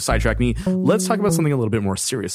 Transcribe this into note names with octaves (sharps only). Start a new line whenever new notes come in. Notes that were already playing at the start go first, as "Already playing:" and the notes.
A1
F#3
E3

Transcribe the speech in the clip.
sidetrack me, let's talk about something a little bit more serious.